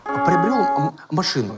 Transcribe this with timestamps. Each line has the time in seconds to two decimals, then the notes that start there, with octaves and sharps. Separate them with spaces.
0.06 C#4 G#4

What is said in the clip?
приобрел машину.